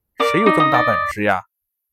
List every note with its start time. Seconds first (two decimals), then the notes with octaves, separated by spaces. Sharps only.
0.20 A#4 D5 D6
0.46 D#4
0.60 D#5
0.74 D5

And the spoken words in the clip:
谁有这么大本事呀？